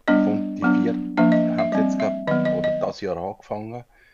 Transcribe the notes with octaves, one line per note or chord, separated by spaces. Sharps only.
G3 B3 D4 D#5
F#3 B3 D4
F3 A#3 D4 E5
D#5
E5
G3 C4 D#5
E5
D#3 F#3 B3 D#5
D#5
D#5